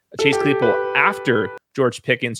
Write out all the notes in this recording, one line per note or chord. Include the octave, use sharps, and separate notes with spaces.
A4
G4
A4
B4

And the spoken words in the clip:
Chase Claypool after George Pickens.